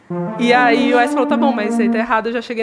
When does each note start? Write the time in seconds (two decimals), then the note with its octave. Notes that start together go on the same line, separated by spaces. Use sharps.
0.10 F3
0.28 A3
0.55 D4
0.61 C#4
0.70 D4
0.79 C#4
0.87 D4
1.30 A#3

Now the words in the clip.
E aí o Einstein falou, tá bom, mas isso aí tá errado, eu já cheguei